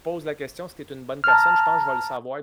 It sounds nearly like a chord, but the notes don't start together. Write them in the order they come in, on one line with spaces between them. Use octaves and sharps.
F6 A5 A#5